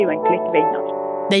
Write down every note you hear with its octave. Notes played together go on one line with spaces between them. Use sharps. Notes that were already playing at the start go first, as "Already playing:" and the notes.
Already playing: B1 A2 E3
A4
G2 D3 F#3 A4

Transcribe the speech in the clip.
jo en klikkvinner. Det